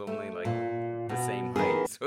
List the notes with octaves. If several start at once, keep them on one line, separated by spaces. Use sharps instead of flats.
A3
A#2
B2
D#3 E3 B3 G#4